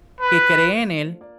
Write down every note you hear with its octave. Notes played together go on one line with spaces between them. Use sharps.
B4